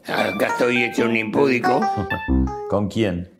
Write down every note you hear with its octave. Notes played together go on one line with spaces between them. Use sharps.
D6
A#4
G5
A3
A#2
F#4
G4
A5
C2
G#4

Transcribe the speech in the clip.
Acá estoy hecho un impúdico. ¿Con quién?